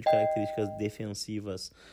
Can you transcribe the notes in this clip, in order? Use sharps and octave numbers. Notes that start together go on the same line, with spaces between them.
D#5 G5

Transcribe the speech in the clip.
de características defensivas